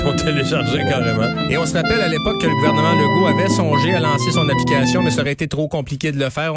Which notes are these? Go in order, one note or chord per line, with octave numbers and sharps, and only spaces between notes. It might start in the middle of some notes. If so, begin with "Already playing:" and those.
Already playing: E2 F3 E5
D3
C4
D3 F5
C4 G5
E2 F5
A3 F5
E5
D3
F5
C4
A3 F5
A3
D6
G4
A2 B5
A2
G3
G3
A2
A2
B3 B5
A5
B2
B5
B2
C6
E2 D6
B5
B3
B5
B3
A5
A2 A5